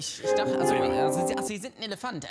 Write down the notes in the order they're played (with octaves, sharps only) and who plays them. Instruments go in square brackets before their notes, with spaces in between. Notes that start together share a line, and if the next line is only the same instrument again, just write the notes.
[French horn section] G2 G3 C4 G#4 C5
F4 G#4
D#4 G4